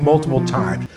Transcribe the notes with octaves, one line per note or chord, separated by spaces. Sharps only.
D3
D#3
E3
B2 F3
F#3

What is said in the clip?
multiple times.